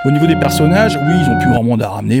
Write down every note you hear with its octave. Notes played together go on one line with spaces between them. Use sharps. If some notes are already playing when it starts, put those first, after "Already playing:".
Already playing: F5
F2 D3 F#3
F2 D3 F#3 F#5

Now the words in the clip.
Au niveau des personnages, oui, ils ont plus grand monde à ramener.